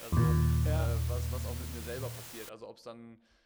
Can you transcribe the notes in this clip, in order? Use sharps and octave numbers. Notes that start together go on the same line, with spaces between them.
D#2 A#2